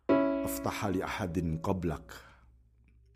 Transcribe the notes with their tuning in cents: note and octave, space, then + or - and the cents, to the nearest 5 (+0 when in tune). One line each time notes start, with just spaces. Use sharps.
C#4 +0 E4 +0